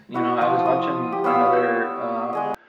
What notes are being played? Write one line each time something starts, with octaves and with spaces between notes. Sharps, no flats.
E4 F#4 D#5
F3 F4
D#6
G4
B3 C#5 F5 E6
G#3 G#4 D#5